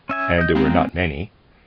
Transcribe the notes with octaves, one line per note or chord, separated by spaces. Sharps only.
C#4 E5 G#5
D#5 G6
G#3 B3 C4 F5 G5 A#5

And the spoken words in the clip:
and there were not many,